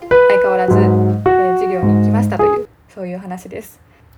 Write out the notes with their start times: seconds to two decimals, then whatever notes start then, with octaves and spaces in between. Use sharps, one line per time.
0.11 B4
0.68 G#2 F#3
1.26 F#4
1.82 G#2 G#3
2.39 G#4